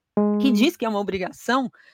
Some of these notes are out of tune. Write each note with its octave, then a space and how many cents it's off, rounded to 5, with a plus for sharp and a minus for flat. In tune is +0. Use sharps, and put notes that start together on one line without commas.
G#3 +0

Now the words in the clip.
que diz que é uma obrigação